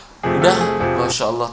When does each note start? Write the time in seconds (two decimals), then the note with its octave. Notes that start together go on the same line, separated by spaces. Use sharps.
0.23 F2 C3 F3 A3 G#4
0.42 A3 A4
0.61 G#4
0.80 F2 C3 F3 G#4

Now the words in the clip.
udah, masya Allah.